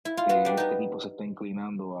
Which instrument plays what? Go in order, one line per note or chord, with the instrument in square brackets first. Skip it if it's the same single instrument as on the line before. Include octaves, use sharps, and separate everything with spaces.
[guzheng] E4
F4
B3 F#4
G3 D4
B3 D#4